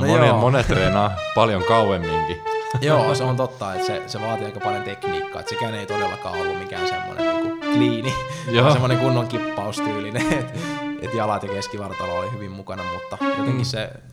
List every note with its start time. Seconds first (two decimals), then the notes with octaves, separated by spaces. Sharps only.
0.74 E5 E6
1.16 D#5 D#6
1.59 A#4 A#5
2.02 A4 A5
2.45 A4 A5
2.88 G4 G5
3.74 F#4 F#5
4.17 G4 G5
4.60 F#4 F#5
5.03 G4 G5
5.46 A#4 A#5
5.89 G#4 G#5
6.33 G4 G5
6.75 F#4 F#5
7.18 E4 E5
7.61 D4 D5
8.04 C5
8.47 C5
8.90 E4 E5
9.33 D#4 D#5
9.76 D4 D5
10.19 D#4 D#5
10.62 D4 D5
11.06 C5
11.48 B4
11.91 C5
12.77 C5
13.20 C#4 C#5